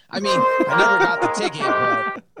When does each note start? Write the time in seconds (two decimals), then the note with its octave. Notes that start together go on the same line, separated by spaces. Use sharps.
0.23 A#2 G#3 C5
0.68 A#2 G3 A#3 A#4
1.13 D#2 D#3 G#3
1.59 D2 C3 D#3 G#3 G4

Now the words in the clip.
I mean, I never got the ticket, but